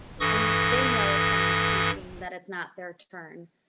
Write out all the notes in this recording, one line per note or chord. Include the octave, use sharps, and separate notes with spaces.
G2 E3 A4 C#6 D#6 A#6